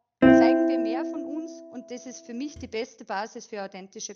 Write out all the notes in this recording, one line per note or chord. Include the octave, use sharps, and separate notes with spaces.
C4 E4